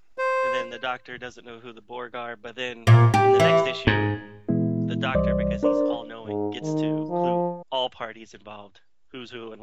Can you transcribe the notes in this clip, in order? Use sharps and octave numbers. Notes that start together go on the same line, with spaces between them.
C5
A#2
G4
E3
G#2
A#2 E3 G#3 B3 E4
C2 E3 G3 C5 D5 D#5
D4 A#4 C5 D5
G#2
D#3
F3